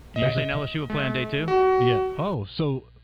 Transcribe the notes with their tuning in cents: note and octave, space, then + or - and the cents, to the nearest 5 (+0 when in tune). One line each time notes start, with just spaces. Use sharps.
D#5 +25
A3 -45
F#4 +25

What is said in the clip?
And you're saying LSU will play on day two? Yeah. Oh, so